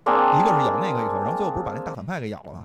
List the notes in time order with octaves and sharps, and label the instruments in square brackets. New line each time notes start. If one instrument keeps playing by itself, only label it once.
[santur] A#3 C4 D4 G#4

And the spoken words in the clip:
一个是咬那个一口，然后最后不是把那大反派给咬了吗？